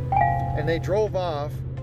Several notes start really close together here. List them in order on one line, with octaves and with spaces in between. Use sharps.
G5 G#5 F5